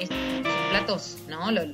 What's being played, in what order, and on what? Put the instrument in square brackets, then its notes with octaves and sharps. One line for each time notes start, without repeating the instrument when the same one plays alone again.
[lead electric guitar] C4 D#4
[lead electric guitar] E4 A#4 [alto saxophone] D5